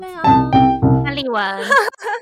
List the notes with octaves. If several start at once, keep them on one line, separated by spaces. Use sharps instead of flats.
C2 C3 G3 A5
C2 C3 G3 G5
C2 C3 G3